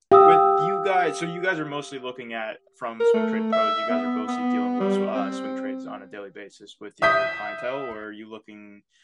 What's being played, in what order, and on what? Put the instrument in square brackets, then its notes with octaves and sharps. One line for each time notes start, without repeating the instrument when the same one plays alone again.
[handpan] G4 [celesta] F5 D#6 E6
[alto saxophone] A#4
A3
E5
B3
B3
G3
C4
[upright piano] E5 D#6 G6 B6